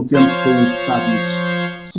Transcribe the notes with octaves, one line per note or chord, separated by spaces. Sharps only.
F3 C5 C#5 F5 G#6